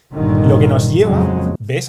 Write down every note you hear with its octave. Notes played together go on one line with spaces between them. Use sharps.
G1 G2 A#2 D3 D#3
F2 C#3 F#3 G#3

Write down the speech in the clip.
Lo que nos lleva, ¿ves?